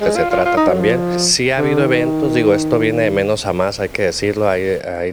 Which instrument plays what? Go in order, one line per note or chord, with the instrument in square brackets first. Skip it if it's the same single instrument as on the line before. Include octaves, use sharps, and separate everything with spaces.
[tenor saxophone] G#3
F4
F4
F4
D#4
F#3
F3
D3
D#3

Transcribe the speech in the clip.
que se trata también. Sí ha habido eventos, digo, esto viene de menos a más, hay que decirlo, hay, hay